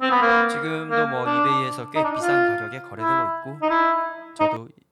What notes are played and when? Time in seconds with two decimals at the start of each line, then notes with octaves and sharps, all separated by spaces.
0.02 C4
0.11 B3
0.22 A#3
0.91 A#3
1.26 D4
1.96 D#4
2.04 D4
2.22 F4
3.00 E4
3.62 D#4
3.70 E4
4.40 D#4